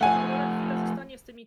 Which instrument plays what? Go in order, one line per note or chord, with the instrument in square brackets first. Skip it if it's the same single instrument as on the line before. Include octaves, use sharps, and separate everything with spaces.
[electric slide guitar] F3 A3 [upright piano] F#5 G#5